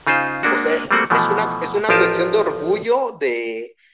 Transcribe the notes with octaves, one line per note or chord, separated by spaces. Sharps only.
C#3 D#4 F4 G#4 C5
G#3 A#3 D4 F#4
G3 A3 A#3 C4 F#4 F#5
B2 E3 F3 A3
A1 F3 F4 G4 A#4 A5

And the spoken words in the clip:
O sea, es una, es una cuestión de orgullo de,